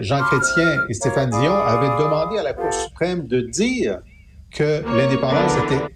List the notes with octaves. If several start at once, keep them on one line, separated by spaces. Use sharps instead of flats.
A5 B5 C6 D6 F6
C2 F6
A#3 C#5
G#4 D5 F5 B5 D#6
B3 F4 G4 A4
A#3 C#5
D3 E3 B3 D4 A#4 B4